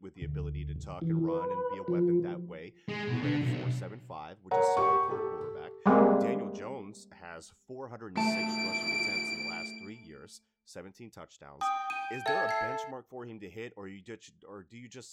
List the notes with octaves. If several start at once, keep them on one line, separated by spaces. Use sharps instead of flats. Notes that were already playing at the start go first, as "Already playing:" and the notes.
D2
E3
B4
F3
G#3
B2
D3
B1
A#4 C#5 F#5 A#5
G4 C#6
G4 A4
G3 G#3 A#3 C4
A3 A5 D7
G5 D#6
G5 D#7
A4 E5 G#6
G#6 C7